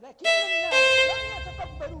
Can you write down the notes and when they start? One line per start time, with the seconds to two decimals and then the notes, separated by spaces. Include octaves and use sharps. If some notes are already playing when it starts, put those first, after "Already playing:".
0.25 E5
0.72 C5